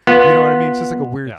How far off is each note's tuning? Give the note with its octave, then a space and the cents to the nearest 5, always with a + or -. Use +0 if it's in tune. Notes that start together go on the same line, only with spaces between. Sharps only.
B3 -15 F4 +0